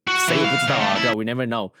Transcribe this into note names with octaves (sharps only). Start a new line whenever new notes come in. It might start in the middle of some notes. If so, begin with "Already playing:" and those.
F#4
E3
F5
C#3
A3
E4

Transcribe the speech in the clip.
谁也不知道啊，对啊 w e never know。